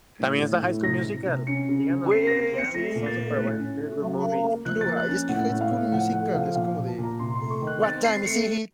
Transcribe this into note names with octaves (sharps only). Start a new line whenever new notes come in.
A2
A2
A2
C3 A#6
C3
C3
C#4 C#7
C#3
C#3
C4 C7
C4 A#6
C4 C#7
A3 A#6
A#2
A6
A3
A2 F#6
C#4
A3
F#3
C#3
A#3
F3 F#6
A#3 A6
F#6
C#4
A2 F#5
A2
F5
A2
F3 F#5
A3 F#5
F3 F5
A#2 F5
A#2
A5
A#2 A#5
C3 C6
C6
A3
C#6
D#3
F#6
C4 A6
C4 C7
A3 C#7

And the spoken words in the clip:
También está High School Musical. Díganos Güey, lo que quieran. Son sí. súper buenos. Sí, good No, movie. pero ay, es que High School Musical es como de What time is it?